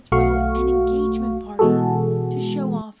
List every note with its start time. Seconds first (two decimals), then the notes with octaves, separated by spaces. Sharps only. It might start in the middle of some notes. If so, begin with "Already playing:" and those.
0.12 B1 A3 F#4 F5 C#6
1.59 B2 E3 G#3 F#4 G#4 A4